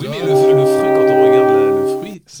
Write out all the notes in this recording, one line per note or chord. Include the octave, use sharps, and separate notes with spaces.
C#3 D#4 G4